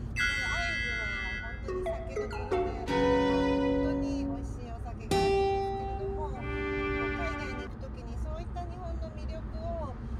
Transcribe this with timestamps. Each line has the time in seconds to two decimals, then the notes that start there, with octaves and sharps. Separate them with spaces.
0.16 F6 F#6 G#6 B6 C7 E7
1.68 F#4
1.86 E5
2.16 G#4 B6
2.31 G#5 A5 F6
2.51 D4 F#4 A4 F5 A5
2.88 C#3 F#3 B4 G#5
5.11 G4
6.39 D4 G4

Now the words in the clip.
で会津は本当に酒どころであの本当に美味しいお酒があるんですけれどもこう海外に行く時にそういった日本の魅力を